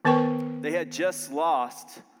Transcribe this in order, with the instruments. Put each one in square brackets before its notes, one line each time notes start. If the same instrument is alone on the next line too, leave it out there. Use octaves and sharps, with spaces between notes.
[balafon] D#3 B3 A#4 B4 G5 C#6